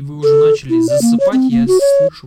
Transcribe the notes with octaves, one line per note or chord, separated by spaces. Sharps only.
A4
E4
D5
A#3
C#5
C4
A#3
F#4
C#5